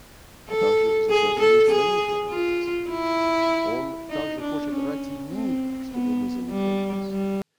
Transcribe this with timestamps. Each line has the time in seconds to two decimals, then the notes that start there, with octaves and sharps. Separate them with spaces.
0.49 A4
1.09 G#4
1.39 A4
1.70 G#4
2.29 F4
2.90 E4
4.10 D#4
4.40 D4
4.70 C#4
5.31 C4
5.90 B3
6.51 G3
7.11 G3